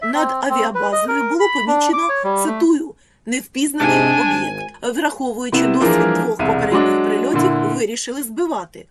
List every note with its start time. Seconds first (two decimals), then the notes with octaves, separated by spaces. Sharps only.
0.02 E5
0.15 C4
0.50 C4
0.75 B4
0.92 D#5
1.08 A#4
1.40 B5
1.67 D4
1.93 D6
2.09 C#5
2.24 G3
2.47 A3
3.80 G#2 C3 D4 G#5
4.27 G#1
5.52 C3 B3 E4 E7
5.80 E3 F3 A#3 D4 G#4 A#4
6.39 E1 C2 E5 D#7
6.72 F#3 G#3 D4
7.33 A#2 D3 E4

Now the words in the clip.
над авіабазою було помічено цитую. Невпізнаний об'єкт, враховуючи досвід двох попередніх прильотів, вирішили збивати.